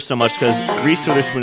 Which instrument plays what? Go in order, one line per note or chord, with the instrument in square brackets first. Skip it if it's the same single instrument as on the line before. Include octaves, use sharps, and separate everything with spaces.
[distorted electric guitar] D4
F#3
[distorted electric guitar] F3 [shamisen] A#3
[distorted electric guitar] D#3 [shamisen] G#3
[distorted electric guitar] D3
B2
[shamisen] F3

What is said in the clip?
so much because Reese Witherspoon